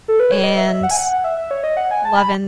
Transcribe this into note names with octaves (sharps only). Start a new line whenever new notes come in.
A4
B4
C#5
D#5
E5
E5
F#5
G#5
F#5
F#5
E5
E5
C#5
D#5
F#5
G#5
A5
B5